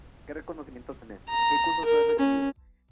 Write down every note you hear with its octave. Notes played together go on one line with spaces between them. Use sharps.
A#5
A#4
C#4